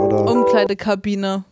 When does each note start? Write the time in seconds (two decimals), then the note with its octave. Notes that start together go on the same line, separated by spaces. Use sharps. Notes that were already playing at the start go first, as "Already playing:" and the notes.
Already playing: E4 G4 A4 D5 G5
0.35 B4 B5